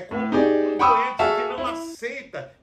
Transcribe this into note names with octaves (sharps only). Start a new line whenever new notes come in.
A2
D#4 G4 G#4 D5
F#5 G5 B5 C#6 D#6 E6
F#4 G#4 A4 E5 F5 A5
E4